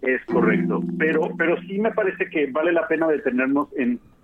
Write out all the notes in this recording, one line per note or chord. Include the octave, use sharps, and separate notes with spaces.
F3 G3 B3 E4 F4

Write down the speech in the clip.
Es correcto, pero, pero sí me parece que vale la pena detenernos en